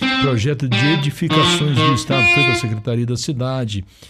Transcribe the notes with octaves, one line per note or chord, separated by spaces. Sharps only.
C4
G3
D#3
F3
D#3
F4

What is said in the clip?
projeto de edificações do Estado foi para a Secretaria da Cidade,